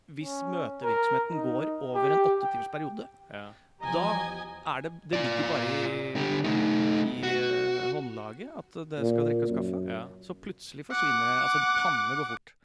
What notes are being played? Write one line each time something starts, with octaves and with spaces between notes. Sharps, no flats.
C#4
A#4
D#4
G4
G5
E2 F3 G4 D#5 G#5 A#5
F4 D5
D3 G4
A3 D#4
F#4
A#2
F#2
F#5 D6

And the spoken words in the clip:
hvis møtevirksomheten går over en åtte timers periode, ja. da er det Det ligger bare i, i eh, håndlaget at det skal drikkes kaffe. ja, Så plutselig forsvinner det Altså, det går fort.